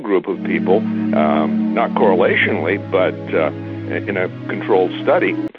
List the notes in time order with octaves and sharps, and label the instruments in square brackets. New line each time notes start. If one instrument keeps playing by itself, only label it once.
[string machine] A2 F#3 A3 D#4
G#2 E3 G#3 C#4
B2 G#3 C#4
D#4
E4
E4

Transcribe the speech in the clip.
group of people, um, not correlationally, but uh, in a controlled study,